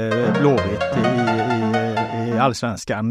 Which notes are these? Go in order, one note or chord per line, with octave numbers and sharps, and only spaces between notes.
C5 D#5
C#3 F#3 A3
A#4 C#5
F2 C5 D#5
C#5 F5
C#3 F#3 A3
D#5 F#5
F#5
A2 F5 A5
F#5
F5 A5
A3
D#5 F#5
A2 F5 A5
A3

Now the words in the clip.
Blåvitt i, i, i allsvenskan.